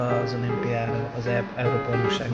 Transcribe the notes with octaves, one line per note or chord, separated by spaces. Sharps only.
C#3 G4
G3 G#4
C#3
G3
C#3 G#4
G4
G3 G#4